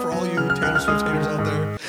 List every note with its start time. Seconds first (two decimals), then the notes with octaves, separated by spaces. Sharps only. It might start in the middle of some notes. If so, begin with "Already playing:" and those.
Already playing: B3 D#6
0.12 F#3
0.37 C#3 F6
0.50 F6
0.62 C#2 F#6
0.75 F6
0.88 G#3 D#6
1.13 D#3
1.39 G#2